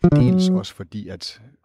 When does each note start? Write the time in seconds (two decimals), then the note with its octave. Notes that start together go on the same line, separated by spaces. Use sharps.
0.04 F3
0.12 D3
0.20 B2
0.28 F#3